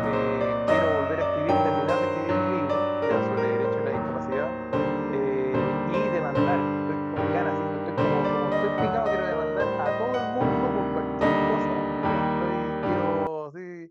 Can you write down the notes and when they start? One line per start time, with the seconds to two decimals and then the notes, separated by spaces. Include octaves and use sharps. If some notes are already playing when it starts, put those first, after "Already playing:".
Already playing: C2 A#2 F#3 D#5
0.13 C5
0.41 D5
0.68 F#2 F#3 D#5
1.21 D5
1.48 G2 D#3 F#3 G5
1.89 C5
2.29 G2 F#3
2.69 D5
3.02 A#4
3.11 A2 G3 C5
3.37 A#4
3.65 C5
3.92 D#2 D#3 F#3
4.32 C5
4.73 D#2 D3 G3 C5
5.53 D#2 D3 G3 C5
5.94 C5
6.35 G2 D3 G3 C5
7.16 G2 D#3 G3
7.97 D#2 D3 G3 C5
8.25 D5
8.52 D#5
8.78 D2 D3 F#3 F#5
9.06 D#5
9.32 A#4
9.59 A2 G3 C5
9.86 D#5
10.14 F#5
10.40 D2 C3 D#3 G3
11.21 D#2 D3 G3 D#5
12.03 D#2 D#3 G3
12.83 G2 D#3 G3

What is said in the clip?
Eh, quiero volver a escribir, terminar de escribir mi libro ya sobre derecho a la discapacidad eh, y demandar. Estoy con ganas, así que estoy como, como estoy picado, quiero demandar a todo el mundo por cualquier cosa. Estoy, quiero